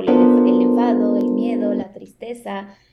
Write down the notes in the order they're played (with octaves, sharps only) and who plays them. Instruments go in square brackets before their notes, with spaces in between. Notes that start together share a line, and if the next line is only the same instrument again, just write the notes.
[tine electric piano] B3 D4 F4 A4 A#4 C5